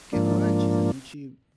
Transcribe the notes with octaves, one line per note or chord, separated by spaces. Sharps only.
G#2 F3 A#3 D4